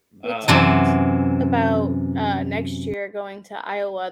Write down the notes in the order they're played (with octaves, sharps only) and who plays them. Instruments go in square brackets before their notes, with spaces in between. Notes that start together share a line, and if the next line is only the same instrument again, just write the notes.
[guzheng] F#2 C3 E3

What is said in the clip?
We uh, talked about uh, next year going to Iowa.